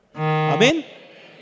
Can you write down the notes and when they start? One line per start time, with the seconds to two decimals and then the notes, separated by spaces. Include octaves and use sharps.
0.17 D#3